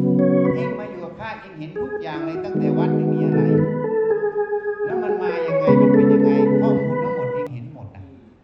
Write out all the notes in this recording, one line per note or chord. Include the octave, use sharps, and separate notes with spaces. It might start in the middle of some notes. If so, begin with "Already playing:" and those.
Already playing: C#3 F#3 B3
C#5
B4
G#4
E4
F#4
D#3 G#3 B3
A4
B4
A4
G#4
F#4
G#4
B4
C#5
C#3 G#3 B3 B4
A4
A4
B4